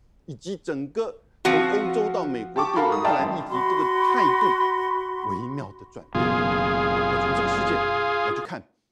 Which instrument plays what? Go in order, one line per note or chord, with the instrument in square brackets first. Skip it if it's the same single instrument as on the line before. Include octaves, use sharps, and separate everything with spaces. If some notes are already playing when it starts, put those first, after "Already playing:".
[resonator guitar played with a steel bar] F3 C4 F#4
[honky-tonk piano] G4 A5 C#6 D6
F#4 A4 A#4 F5 B5 C#6
G#2 D#6
D5 E5 F5 G5 A5 A#5
G#1 F#2
[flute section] F#4 B5 C6
[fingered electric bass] F#1 F#2 B2 [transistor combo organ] F4 G#4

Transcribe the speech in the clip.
以及整个从欧洲到美国对乌克兰议题这个态度微妙的转变。那从这个事件来去看，